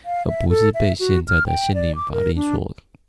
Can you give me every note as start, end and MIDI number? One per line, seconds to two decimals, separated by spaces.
0.05 0.27 77
0.27 0.48 76
0.49 0.69 69
0.74 0.93 76
1.00 1.19 66
1.28 1.44 89
1.47 1.73 79
1.74 1.92 74
1.96 2.12 86
2.12 2.31 70
2.36 2.55 62